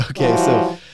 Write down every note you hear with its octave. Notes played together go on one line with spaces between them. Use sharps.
E3 F3 G3 E4 F#4 C#5